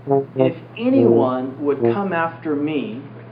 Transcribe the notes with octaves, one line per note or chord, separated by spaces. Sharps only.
C#3
C3
A#2
A#2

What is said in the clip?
If anyone would come after me,